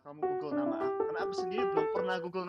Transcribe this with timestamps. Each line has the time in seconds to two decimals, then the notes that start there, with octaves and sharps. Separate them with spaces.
0.22 F#4
0.51 D4
0.66 E4
0.81 G4
1.00 A4
1.19 G4
1.38 F#4
1.58 G4
1.77 A4
1.96 B4